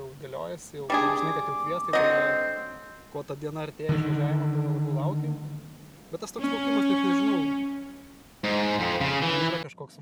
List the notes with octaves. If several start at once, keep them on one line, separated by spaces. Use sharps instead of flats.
G3 D4 G#4 D6
D3 F#3 C4 D#5
D3 D#3
C#4
G#2
F2
C#3
E3